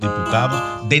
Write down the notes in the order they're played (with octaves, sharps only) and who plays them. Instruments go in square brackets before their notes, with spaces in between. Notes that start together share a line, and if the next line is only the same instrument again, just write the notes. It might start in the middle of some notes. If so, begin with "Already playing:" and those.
[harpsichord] G#2 [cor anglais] G#3
[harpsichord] G3 E4
F4 D5 A5